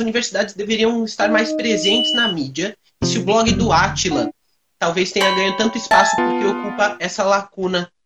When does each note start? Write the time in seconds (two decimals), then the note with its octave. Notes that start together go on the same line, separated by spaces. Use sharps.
1.20 D#4 D#5
1.84 F#7
3.02 C3 F3
3.48 F1 F#3 G3 B3
3.63 D3
4.11 D4 E4 F#5
5.21 C#5 G5 B5
5.91 E5 G#5 A5
6.18 B3 F4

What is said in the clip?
universidades deveriam estar mais presentes na mídia e se o blog do Atila talvez tenha ganho tanto espaço porque ocupa essa lacuna,